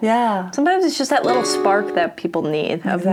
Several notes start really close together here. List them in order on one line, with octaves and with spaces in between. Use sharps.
D4 F#4 G#4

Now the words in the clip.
Yeah. Sometimes it's just that little spark that people need of exactly.